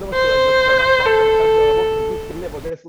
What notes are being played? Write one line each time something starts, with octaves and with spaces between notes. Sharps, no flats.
C5
A4